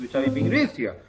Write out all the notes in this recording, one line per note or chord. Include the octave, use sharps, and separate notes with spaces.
C#4
A2 C4
A2